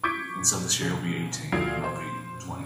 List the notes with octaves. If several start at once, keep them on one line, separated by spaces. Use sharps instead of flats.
C#6 D6 G6 G#6 B6 D7
C#3
D2 F3 F5 G#6 C7 D7
C5